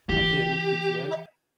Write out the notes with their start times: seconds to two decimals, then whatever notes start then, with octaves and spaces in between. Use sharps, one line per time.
0.09 E3 F4 G4